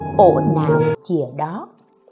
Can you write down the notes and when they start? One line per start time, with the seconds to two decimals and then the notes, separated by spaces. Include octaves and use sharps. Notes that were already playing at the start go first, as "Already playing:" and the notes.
Already playing: F#2 D#3 G#5
0.28 D#3
0.67 A#2 A#4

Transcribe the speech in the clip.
ổ nào chìa đó.